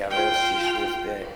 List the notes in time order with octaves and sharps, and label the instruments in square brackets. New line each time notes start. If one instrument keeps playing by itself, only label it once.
[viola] F4 G5